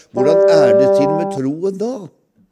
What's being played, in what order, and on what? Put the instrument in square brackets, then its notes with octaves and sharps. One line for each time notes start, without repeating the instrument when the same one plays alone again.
[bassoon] G3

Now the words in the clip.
hvordan er det til med troen da?